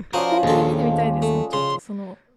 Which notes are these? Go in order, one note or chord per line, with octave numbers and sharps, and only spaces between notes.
F3 C#4 F#4 A#4 C5 D5 D#5
A#1 D#2 G#3 A4
A3
C#3 C6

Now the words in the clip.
光景見てみたいですね。ちょっとその、